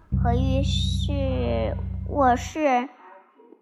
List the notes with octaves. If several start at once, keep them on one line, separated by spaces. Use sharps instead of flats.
C2 F#2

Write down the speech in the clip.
和浴室、卧室